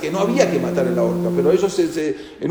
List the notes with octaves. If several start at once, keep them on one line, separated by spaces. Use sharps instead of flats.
F3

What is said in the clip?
que no había que matar en la horca, pero ellos en